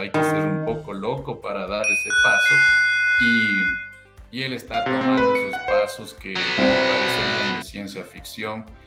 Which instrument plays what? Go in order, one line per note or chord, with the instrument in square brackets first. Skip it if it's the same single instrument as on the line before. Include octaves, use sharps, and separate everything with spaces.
[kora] D#3
[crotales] D#7
F#6
C7
[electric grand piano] F5
C3
C4
B4
C#7
F#5
C5
[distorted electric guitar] F#3 B3
[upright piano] C2 C4